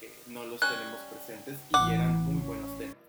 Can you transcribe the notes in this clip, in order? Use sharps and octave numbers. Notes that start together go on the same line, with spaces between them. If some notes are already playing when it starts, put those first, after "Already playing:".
G3 C#4 F#6
A1 E3 F#5 D6
C#4